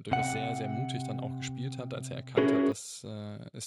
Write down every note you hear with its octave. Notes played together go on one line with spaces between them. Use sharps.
C3 F#5
C#4 D4 E4 F#4 G#4 A#4